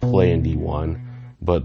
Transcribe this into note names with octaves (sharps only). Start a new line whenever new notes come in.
B2